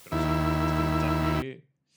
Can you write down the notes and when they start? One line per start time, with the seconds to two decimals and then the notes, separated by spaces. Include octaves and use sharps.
0.12 D#2 E4